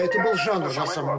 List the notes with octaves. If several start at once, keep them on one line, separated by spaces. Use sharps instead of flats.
C5
A#5
F5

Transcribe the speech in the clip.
это был жанр на самом